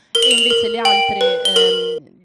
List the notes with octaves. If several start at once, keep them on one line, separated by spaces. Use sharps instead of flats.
A#4 G7
F#7
F7
F#7
A#4
G5 F#7
B4
G7
A#4 F#7